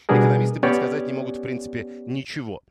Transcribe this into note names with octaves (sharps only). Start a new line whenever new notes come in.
B2 G3 B3 D4 G#4 A#4
B3 C#4 G4 C#5 D5